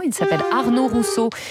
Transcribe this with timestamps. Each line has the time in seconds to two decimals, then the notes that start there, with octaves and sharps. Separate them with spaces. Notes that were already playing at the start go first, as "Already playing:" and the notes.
0.18 G4
0.39 F4
0.60 G4
0.71 G#4
0.80 A#4
0.91 G#4
1.02 G4